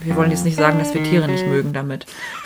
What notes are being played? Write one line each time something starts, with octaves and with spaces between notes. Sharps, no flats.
F2
D4
D#3
F#3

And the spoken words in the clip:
Wir wollen jetzt nicht sagen, dass wir Tiere nicht mögen damit.